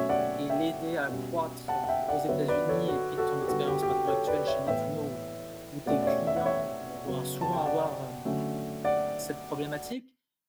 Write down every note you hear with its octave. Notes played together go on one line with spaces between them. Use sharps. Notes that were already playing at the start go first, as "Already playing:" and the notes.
Already playing: B2 F#3 A3 C#4 C#5 E5
D5 F#5
E5 G5
B2 G3 C#4
F#5 A5
F#5
E5 G5
D5 F#5
D3 F#3 B3 C#5 E5
B4 D5
A4 C#5
F#4
F#4 A4
G4
D3 G3 B3 F#4 A4
G4
G4
F#4
A4 C#5
B4 D5
C#5 E5
A2 E3 B3 E5 G5
B2 A3 C#4 D5 F#5
D5
C#5 E5
E5
F#5
C#5 E5
C#3 F#3 B3
A5
G5
D5 F#5
D3 F#3 A3 C#4
D5 F#5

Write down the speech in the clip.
et l'aider à croître aux États-Unis, et puis de ton expérience maintenant actuelle chez Nituno, où, tes clients vont souvent avoir cette problématique.